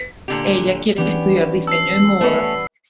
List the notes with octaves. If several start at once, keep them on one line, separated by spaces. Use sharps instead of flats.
A#2 D3 G4
E3 B3 C#4 D4 G4
A5 E6 C7
G3 A3 B3 C#4 B4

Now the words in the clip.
ella quiere estudiar diseño de modas.